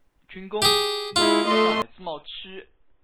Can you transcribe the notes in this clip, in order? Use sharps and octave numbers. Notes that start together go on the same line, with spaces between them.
G4 G#4
G#3 E4 F4
A3 D#5 C6